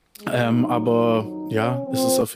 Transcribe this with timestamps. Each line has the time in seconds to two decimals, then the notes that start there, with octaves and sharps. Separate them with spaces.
0.18 G#3
0.51 F2 D#3 F#3 D#4
0.85 D#4
1.19 D#4
1.52 C#4
1.86 A#2 F3 C4